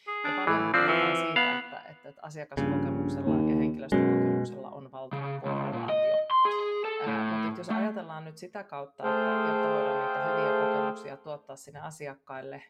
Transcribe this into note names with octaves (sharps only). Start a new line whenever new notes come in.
G#4
D4
A2 E3
F3 C4 D4
E3
B3 F5
A#1 G2 C#3
D#2
F#2 B2 G#3
C#3
C#2
A#2
D#5
C6
G#4
A4
A2
A3
A3 G#4 A4 C5 F5 G5